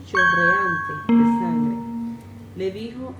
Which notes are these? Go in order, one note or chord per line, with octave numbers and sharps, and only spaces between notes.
C#6 G6 G#6
A#3